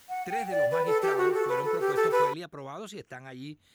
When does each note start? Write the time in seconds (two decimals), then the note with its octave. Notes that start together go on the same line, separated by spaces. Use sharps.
0.09 F#5
0.30 G5
0.51 D5
0.71 B4
0.86 A4
1.02 G4
1.18 F#4
1.34 A4
1.49 B4
1.65 A4
1.80 G4
1.96 A4
2.12 B4